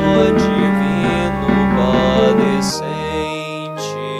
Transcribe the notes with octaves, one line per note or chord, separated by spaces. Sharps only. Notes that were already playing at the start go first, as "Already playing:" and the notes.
Already playing: D#3 G3
A3
G3
G3
G3
G3
F#3
G3
A3
G3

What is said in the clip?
divino padecente.